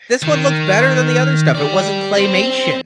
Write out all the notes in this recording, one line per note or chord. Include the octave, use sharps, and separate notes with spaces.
D#3
G4 D5
C4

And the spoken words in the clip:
This one looked better than the other stuff. It wasn't claymation.